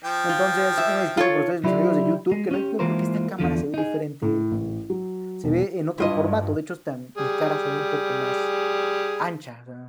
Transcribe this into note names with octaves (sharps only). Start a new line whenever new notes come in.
F3 G5
F4
E5
F4 A4 C#5
F#3 E4 F4 G4 D5
G#3
C#4 G4
E3 G#3 A#3 F4 A#4 C5
E2 D3 F3 F4
D#4 G#4
A2
A1
F#3
E1
G2 E4 F4 D#5
G3 G#4